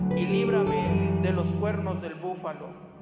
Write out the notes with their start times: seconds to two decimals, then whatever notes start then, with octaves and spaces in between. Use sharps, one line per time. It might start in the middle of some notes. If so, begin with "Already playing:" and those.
Already playing: D2 D3 F#3
0.11 B4
0.28 G4
0.48 G4
0.67 A4
0.84 F#2 E3 G3 B4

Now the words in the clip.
y líbrame de los cuernos del búfalo.